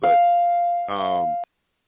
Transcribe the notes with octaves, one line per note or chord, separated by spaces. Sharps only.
F5